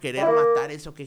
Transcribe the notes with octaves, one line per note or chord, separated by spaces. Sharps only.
G3
E4
A#3